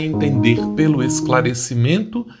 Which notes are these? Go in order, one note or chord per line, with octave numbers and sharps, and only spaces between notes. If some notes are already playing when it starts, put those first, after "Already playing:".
G#2
D#4
G#3
D#3
D#4
D#3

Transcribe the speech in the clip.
entender pelo esclarecimento